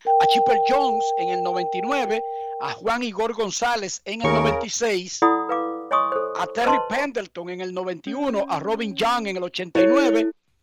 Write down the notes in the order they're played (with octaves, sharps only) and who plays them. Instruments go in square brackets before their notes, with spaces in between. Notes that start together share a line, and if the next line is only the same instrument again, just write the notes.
[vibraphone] A#4 G5
[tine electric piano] D#2 C#6 [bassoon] C#3 [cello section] A#4
[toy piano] E4 A4 D5 F#5 B5 D#6
B4 F5 D6
C#5 D#5 G#5 C6 C#6 D#6
A4 C5
B4 C5 D#5 A5 C6
[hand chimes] C#4
[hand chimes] E4 A4 [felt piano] C#5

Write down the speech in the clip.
a Chipper Jones en el 99, a Juan Igor González en el 96, a Terry Pendleton en el 91, a Robin Young en el 89